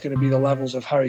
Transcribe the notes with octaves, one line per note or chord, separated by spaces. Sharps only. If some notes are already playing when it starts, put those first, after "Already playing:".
C3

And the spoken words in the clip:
going to be the levels of Harry